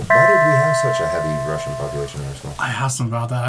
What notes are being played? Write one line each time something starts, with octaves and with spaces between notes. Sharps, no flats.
E5 C6 G6 A6 B6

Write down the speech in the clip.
Why did we have such a heavy Russian population in our school? I asked him about that.